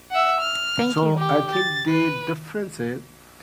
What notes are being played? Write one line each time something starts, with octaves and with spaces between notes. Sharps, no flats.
E5 F#5
F6
G4
A6
B4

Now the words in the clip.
Thank so you. I think the difference is